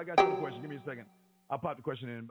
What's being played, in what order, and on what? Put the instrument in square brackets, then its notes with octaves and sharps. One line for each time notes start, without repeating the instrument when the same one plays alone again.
[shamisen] F#3 G4 G5